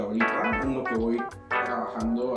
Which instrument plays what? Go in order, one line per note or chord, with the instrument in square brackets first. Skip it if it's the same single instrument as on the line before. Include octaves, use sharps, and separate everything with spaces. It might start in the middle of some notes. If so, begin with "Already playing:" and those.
[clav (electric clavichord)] B2 A3 C#4 E4
B4
A4
F#4
G4
B2 G3 B3 A4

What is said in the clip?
ahorita, en lo que voy trabajando